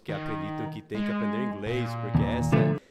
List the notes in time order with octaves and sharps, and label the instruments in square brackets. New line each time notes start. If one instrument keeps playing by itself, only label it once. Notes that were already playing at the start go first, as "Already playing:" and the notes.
[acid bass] D#3
G#3
A#2
[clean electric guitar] D#2
D3 F3 A3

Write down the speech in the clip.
que acreditam que tem que aprender inglês, porque essa,